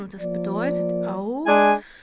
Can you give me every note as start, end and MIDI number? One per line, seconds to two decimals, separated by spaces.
0.20 1.19 53
0.20 1.19 58
0.20 1.19 74
1.47 1.74 56
1.47 1.74 62
1.47 1.74 80